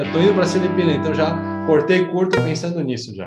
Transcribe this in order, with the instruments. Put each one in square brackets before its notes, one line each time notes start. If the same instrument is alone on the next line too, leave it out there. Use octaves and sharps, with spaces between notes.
[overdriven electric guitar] G2 [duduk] E4
[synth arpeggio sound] B2 A#4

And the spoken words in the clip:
Eu tô indo para as Filipinas, então já cortei curto pensando nisso já.